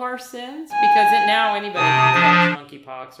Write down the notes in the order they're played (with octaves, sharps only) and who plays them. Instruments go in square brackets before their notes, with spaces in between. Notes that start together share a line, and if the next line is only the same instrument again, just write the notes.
[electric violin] G#5
[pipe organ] C3 [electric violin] A5 D#6
[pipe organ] F3 D4